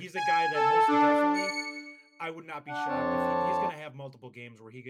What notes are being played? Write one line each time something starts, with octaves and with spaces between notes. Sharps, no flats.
G#5
A4
D4
C#7
D4 F#5
F2 C4 D4 C#5 A5